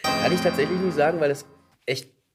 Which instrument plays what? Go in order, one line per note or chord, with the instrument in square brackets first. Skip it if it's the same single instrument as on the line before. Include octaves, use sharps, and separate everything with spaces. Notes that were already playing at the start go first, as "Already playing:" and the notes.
[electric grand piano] F2 A2 C#3 [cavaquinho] C5 D#5 [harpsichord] G5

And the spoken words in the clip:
kann ich tatsächlich nicht sagen, weil es echt